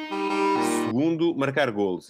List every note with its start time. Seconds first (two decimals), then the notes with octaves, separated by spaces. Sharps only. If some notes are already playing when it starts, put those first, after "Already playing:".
Already playing: D#4
0.12 G3
0.30 G3
0.57 A#2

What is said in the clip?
Segundo, marcar golos.